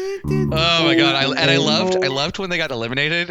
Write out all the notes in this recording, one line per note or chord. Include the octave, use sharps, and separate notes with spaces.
D2
C#2
E6
E3
F#5
C3
C#3
A2
F#3
B5